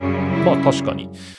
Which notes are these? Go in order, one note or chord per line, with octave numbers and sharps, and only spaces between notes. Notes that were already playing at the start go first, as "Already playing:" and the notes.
Already playing: F#2 C#3 G3 C#4
E4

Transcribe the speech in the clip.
まあ確かに、